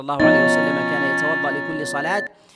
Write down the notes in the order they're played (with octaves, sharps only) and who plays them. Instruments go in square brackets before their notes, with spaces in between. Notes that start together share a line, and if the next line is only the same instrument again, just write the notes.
[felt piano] B2 F3 C#5 [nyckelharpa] C#4 A#5 [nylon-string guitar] D#4 [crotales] A6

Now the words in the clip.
الله عليه وسلم كان يتوضأ لكل صلاة.